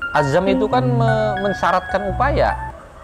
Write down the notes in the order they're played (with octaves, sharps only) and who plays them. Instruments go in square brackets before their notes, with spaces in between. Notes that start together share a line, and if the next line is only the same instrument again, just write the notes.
[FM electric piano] F6
A#5
C4
C3
F#5
G#6
F#5
B1
A5